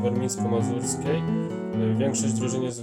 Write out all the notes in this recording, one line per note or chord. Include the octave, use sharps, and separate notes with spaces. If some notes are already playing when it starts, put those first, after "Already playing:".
Already playing: G#2
G3
G#2
C3
E2
E3
A3
F#3
A2
A#3
A2
F3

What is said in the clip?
warmińsko-mazurskiej y, większość drużyn jest